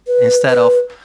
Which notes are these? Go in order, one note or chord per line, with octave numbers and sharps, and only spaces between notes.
B4
B4